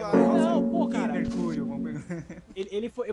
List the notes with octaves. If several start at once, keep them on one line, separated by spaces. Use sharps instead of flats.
F#3 A3 A#3 C#4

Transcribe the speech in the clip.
Fly. Nossa, Não, pô, Quem é cara. Mercúrio? Vamos pegar. Ele, ele foi.